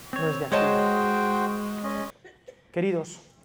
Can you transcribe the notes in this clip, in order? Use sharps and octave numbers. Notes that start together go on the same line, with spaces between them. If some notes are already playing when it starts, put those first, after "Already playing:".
C4 C#5
G#3 F#4 C5 C#5 D#5 G5 A5
C#4 D#5